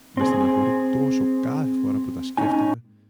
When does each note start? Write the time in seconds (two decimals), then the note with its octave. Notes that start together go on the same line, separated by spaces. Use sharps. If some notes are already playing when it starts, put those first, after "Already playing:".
0.17 C4 G#4
2.37 C#4 D#4 G#5